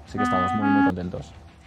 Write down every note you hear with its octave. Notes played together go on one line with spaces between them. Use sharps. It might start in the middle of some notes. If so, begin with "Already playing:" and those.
B3
C#4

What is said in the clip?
Así que estamos muy, muy contentos.